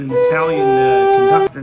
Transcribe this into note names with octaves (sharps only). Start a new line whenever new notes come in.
B4
G4